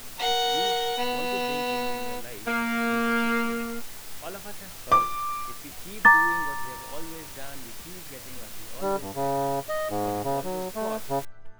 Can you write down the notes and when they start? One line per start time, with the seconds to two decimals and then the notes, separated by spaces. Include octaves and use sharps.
0.17 A#4 F#5
0.97 B3
2.47 A#3
4.92 D6
6.05 A#5 D6 A6
8.81 G3
9.01 G2
9.15 C#3
9.69 D#5
9.90 G#2
10.24 C#3
10.44 F#3
10.75 A3
11.10 C#3